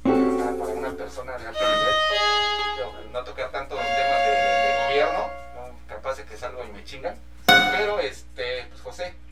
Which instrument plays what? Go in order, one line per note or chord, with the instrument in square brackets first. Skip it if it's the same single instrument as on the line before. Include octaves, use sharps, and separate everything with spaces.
[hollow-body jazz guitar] C4 C#4 F#4 G4 A4
[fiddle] D#5
G#4
[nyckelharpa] C#5 F5
[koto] F#5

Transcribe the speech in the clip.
trabajar para una persona de alto nivel. Pero no tocar tantos temas de, de- de gobierno, no, capaz de que salgo y me chingan. Sí, Pero este, pues José,